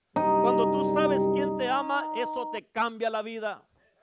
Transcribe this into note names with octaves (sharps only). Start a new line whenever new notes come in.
C2 F#2 G3 D#4